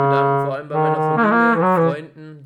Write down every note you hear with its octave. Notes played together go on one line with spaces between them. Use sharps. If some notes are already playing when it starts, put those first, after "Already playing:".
Already playing: C#3
D#3
D#3
A#3
G#3
A#3
E3
F#3
E3